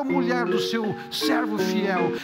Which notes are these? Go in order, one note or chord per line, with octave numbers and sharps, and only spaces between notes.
F3 C4
F#4
A#4
A#3
D#4 A4
F#3 A3
C4 F4 A#4